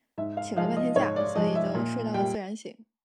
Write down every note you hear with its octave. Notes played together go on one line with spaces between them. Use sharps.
G#2 E5
F5
F3 G#3 F5
D#5
G#2 C#5
D5
F3 G#3 D#5
E5
A#2
G3 G5